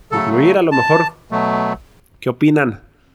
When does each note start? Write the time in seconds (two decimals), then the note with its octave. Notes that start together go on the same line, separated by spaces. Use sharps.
0.12 C#3 F#3 A3 A4
0.72 A5
1.31 B2 F#3 A3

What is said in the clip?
concluir a lo mejor. ¿Qué opinan?